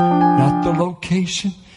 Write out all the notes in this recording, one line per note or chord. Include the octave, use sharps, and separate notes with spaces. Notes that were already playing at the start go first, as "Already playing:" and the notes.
Already playing: F3 G5
D4
G#5